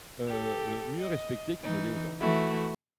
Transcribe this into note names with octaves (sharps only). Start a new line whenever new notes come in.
G4 A4
D#5
E3 D#4
E3 A3 E4 F#4